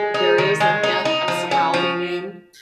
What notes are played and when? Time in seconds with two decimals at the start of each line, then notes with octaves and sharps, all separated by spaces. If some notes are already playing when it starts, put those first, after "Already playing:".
Already playing: G#3
0.14 D#4
0.38 D#3
0.60 G#3
0.83 D#4
1.05 D#4
1.28 F3
1.51 C#4
1.74 F3